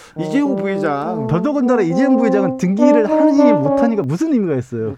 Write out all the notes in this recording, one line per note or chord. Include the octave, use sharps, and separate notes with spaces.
D#3
G3
A3
B3
C4
D4
D#4
D4
C#4